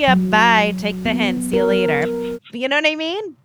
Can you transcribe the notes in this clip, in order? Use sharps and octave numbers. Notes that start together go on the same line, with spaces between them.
F#3
B3
A#4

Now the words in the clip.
ya, bye, take the hint, see you later. You know what I mean?